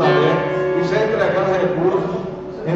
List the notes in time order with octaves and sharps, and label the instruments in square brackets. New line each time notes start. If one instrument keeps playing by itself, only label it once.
[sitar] D3 F3 D5 [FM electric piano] F#4 [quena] C#5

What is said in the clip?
abertos e já entregando recursos em